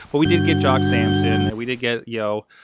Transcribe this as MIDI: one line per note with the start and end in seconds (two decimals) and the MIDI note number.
0.25 1.49 43
0.25 1.49 50
0.25 1.49 66
0.25 1.49 91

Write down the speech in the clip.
But we did get Jock Samson, and we did get you know,